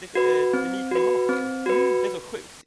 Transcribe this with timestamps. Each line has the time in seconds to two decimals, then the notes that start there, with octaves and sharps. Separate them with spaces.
0.15 F#4 B4
0.53 C4
0.91 F#4 B4
1.29 C4
1.66 F#4 B4